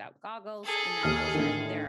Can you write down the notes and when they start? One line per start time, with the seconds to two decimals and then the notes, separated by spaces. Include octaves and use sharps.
0.64 G#4 A4
1.01 D#2 F6 F#7
1.34 A2 D3 D#3